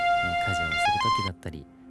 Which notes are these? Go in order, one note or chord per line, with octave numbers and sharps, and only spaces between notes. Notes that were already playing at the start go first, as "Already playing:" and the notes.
Already playing: F5
F5
G#5
C6